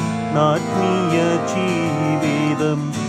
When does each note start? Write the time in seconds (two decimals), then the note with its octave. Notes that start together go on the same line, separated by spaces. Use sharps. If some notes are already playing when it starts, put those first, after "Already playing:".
Already playing: E4 F5
0.11 A#3
0.32 G4
0.51 A#3
0.67 D#5
0.72 D#4 E5
0.93 A#3
1.03 D#5
1.13 G4
1.33 C4 D#5
1.54 A4
1.74 C4
1.95 F4
2.15 C4
2.35 A4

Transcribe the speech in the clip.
നാത്മീയ ജീവിതം